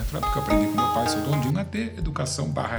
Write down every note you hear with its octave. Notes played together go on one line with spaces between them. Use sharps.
G#4
D#4
G#4
D#3
G#3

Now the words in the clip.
Eu falei, ah, porque eu aprendi com meu pai, sou dondinho, a ter educação barra